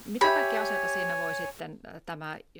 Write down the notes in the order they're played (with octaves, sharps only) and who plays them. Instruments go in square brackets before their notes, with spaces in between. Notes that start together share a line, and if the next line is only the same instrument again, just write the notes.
[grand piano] G4 E5 [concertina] C#5 G#5 [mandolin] B5